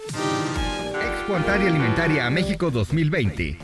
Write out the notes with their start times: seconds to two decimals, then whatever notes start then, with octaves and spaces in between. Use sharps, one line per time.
0.14 E2 G2 F3 D#4 G4
0.56 B2 D#3 G3 G#5
0.94 D3 F4 G4
1.33 F#2 A#2 A#3
1.79 B2 E3 F#3
2.27 G3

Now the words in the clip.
Expo Antaria Alimentaria a México 2020.